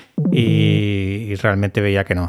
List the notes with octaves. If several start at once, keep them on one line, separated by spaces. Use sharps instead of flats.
D3
F3
D3
G#2
D#3